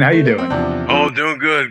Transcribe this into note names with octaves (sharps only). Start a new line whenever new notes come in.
A3
A#3
C4
E2 C3 F3 D4
D3 F3 C4